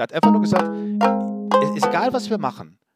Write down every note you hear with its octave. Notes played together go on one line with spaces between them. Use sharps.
G#3 D#4 A#5
C#3 E3
C4 A#4 F5
G#4 C5
F3 B3 A4